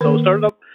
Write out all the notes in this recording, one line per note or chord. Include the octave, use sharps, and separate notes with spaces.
D#3 A#3 A#4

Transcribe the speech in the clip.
So started up,